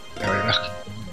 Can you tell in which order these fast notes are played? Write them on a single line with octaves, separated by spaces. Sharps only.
F5 C5 A#5 D#5